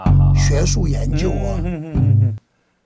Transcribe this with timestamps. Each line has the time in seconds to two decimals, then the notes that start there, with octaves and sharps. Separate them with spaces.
0.06 F#1
1.95 G#2 C3